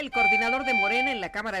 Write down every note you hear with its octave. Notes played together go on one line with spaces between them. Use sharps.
G5
G5